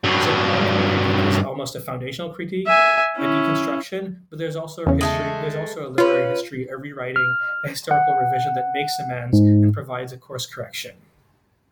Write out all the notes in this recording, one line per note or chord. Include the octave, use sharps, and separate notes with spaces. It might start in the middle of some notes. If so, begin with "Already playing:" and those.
G2 F#3
E5 G#5
C#4 E4
E2 C#3
G#3 A3 A4
C#4 F4 B4
F6
F#5
G#2